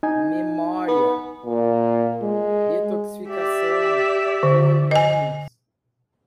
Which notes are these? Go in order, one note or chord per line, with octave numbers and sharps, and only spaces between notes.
D#4 G#5
B3
A#2
G#3
G4 D5 E5
D3
D#5 G#5